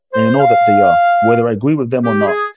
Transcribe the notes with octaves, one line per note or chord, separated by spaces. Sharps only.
C5
F5
G4
G#4